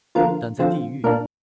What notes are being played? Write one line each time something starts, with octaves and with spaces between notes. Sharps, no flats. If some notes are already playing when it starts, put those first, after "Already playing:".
D3 F3 A#3 F4 A#4
D3 F3 C4 F4
A#2 A#3 D4 A#4